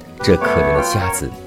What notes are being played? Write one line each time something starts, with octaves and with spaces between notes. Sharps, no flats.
G4 B4
A3 B3 C#5 D6
F4 G5
A#4 C#5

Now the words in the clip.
这可怜的瞎子